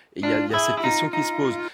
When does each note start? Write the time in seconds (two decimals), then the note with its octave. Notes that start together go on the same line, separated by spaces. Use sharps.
0.23 D4 F4
0.53 E4 G#4
0.77 E4
0.83 D#4 F4
1.13 D#4